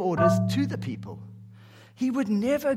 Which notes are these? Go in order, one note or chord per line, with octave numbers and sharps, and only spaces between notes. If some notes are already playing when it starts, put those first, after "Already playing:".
A2 F#3 E5 D6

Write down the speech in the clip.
orders to the people. He would never